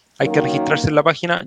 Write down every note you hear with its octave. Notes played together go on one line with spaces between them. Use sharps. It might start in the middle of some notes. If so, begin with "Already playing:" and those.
F#2 D#3 F#3 A#3